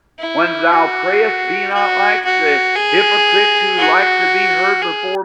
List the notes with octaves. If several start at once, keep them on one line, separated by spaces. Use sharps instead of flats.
E4
F#4
F#4
F#4
G#4
F#4
G#4